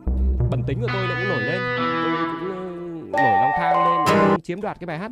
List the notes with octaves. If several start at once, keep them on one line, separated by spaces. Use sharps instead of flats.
C2
B2
B3
E3
D5 G5 A5 A#6
F#5
D5 C6
E3 G3 G#3 D4 A#4